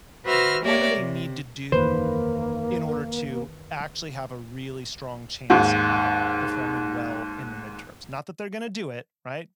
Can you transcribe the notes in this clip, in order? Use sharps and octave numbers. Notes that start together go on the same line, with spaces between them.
F#4 B4 C5 E5 F6 A#6
A#3 G4 A#4 C#5 D5 E5
C3
F#1 E2 D#3 A#3 B4 C5
D#2 G#2